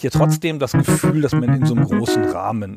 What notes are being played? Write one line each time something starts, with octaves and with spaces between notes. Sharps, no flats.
D#3
C#3 E3
D#3 F#3
D#3 F#3
D#3
C#3
D#3
C#3 E3
G#3 B3
D#4 F#4